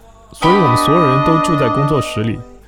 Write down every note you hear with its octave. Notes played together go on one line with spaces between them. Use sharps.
B3 D4 G4 D#5 B5